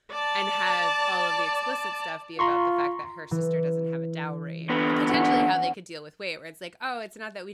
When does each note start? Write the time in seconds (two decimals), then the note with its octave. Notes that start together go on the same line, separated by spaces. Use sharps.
0.12 D5 A5
2.39 F4 A#5 C6 C#6
3.31 E3
4.70 D3 B3
5.09 C#4 F#5